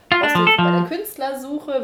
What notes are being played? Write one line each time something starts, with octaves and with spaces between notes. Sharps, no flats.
F4
D4
F3
A4
F3